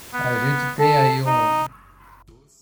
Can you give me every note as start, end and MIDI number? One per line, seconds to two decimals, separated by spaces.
0.14 0.70 59
0.79 1.14 69
1.26 1.63 63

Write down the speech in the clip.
a gente tem aí um